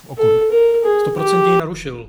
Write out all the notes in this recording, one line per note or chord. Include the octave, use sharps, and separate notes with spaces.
A4
A#4
G#4
G4